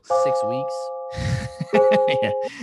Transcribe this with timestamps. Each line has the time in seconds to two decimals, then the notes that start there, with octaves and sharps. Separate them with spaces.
0.10 C5 F5 G#5 D6
1.73 G#4 C5 G#5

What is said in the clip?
Six weeks. yeah.